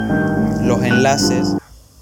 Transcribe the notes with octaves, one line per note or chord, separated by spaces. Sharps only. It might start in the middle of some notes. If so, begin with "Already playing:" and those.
Already playing: A1 G6
G2 D#3
A1
G2 D#3
A1 F#6
G2 D3 F3